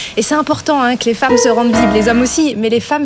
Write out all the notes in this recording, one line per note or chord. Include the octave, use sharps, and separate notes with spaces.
A#4 B4
C2 D#4 F5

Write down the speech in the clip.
Et c'est important hein, que les femmes se rendent visibles, les aussi, mais les femmes